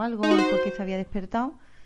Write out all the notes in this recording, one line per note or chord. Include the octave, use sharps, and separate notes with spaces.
D#4
F#4
C5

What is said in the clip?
algo porque se había despertado